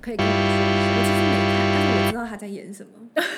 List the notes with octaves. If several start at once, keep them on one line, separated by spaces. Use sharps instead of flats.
G2 G3 E4 F4 C#6